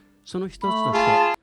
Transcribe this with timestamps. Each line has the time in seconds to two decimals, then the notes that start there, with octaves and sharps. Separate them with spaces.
0.62 A3 B5
0.94 F4 G#4 A5